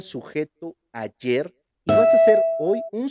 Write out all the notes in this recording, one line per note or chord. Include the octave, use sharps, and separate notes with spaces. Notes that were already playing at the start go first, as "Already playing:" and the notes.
E5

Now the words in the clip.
sujeto ayer y vas a ser hoy un